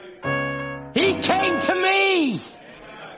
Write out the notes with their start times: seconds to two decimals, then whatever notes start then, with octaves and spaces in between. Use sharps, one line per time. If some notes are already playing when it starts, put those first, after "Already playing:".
0.24 C#2 C#3 B3 C#5
1.00 G#1 F#2 D#3 B3
1.38 C#5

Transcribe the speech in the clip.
He came to me.